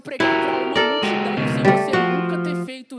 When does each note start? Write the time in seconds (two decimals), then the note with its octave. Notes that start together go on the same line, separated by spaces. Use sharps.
0.20 E4 F#4 G4 A#4
0.76 A4 A#4 D5
1.03 G#3 F#4 G4
1.37 C#2 B2 D#3
1.65 G3 A3
1.93 F3 F#4